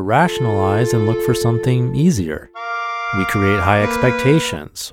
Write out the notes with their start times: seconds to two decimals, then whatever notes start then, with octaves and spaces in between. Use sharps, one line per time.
0.21 F4 A4
2.56 A#4 F5 D6
3.78 A#3 B4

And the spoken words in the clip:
rationalize and look for something easier. We create high expectations,